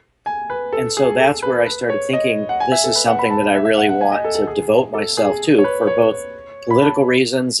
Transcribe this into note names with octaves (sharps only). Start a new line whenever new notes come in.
G#5
B4
A4
G#4
A4
B4
B4
C#5
D#5
F#5
G#5
E5
A4
B4
F#5
B5
A5
E5
E5
F#5
F#5
G#5
D#5
A4
A4
G#4
A4
G#4
C#5
B4
C#5
B5
A5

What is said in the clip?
And so that's where I started thinking this is something that I really want to devote myself to for both political reasons